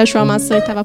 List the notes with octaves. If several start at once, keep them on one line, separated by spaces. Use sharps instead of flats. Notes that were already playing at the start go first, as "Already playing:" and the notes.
Already playing: C#5
C#3
D#5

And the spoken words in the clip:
achou a maçã e estava